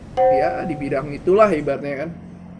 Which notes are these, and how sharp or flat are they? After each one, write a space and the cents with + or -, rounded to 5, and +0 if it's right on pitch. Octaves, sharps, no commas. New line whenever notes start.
C5 +0 F#5 +25